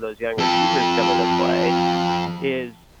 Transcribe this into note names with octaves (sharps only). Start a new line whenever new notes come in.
F2 A4